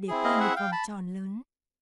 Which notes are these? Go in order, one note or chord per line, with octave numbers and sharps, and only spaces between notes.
C4 E4 G#4
D#5 F5
E5 F#5
F5 G5
A5 B5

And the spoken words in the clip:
để quay một vòng tròn lớn.